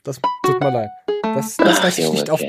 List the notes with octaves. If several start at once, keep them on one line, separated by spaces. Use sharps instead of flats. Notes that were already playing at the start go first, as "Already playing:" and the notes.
B5
F#4
F#5
G#4
A3
E4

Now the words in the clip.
Das tut mir leid. Das, das Ach, ich Junge, nicht auf okay.